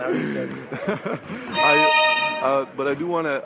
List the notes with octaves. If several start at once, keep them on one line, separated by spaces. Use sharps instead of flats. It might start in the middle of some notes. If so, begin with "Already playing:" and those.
D#5 A#5 D#6